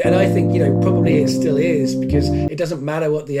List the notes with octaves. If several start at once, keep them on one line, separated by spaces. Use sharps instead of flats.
A2 F3 B3 D4 F4
C3 G3 C4
E2 D3 G3 D4 F4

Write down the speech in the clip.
and i think you know probably it still is because it doesn't matter what the